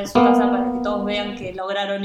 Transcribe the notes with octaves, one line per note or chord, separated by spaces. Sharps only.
A#3 B3